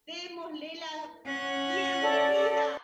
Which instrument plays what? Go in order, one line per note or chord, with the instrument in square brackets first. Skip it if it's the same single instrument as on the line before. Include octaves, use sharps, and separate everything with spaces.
[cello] C#4 F#5
[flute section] A4 D5